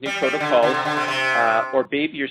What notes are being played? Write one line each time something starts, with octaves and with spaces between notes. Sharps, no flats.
G3
G3
D3
D3
C3
D3
C3
C3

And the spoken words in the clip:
new protocols, uh, or baby-er